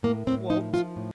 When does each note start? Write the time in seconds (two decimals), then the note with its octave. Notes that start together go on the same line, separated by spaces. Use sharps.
0.03 A2 A#3
0.27 A2 C4
0.50 F3 D#4
0.73 F3 F4
0.96 A2